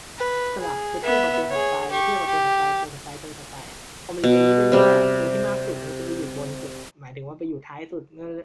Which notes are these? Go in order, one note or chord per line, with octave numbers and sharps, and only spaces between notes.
B4
G#4
B3 E5
G#4 C#5
G4 C#6
G4
B2
C3 G3